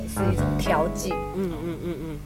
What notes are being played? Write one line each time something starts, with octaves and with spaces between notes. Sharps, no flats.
G#2 G3
D2
G#3 E4 C#5
G#4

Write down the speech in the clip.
是一种调剂，嗯嗯嗯嗯。